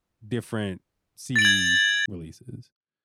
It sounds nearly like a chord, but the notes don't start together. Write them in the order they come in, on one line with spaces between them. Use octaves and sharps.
A6 D7 F#7 G#6